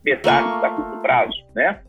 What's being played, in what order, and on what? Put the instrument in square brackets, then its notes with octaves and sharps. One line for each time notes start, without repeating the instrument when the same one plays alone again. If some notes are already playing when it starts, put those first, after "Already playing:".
[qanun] A3 A#3 F4 C#6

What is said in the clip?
metástases a curto prazo, né?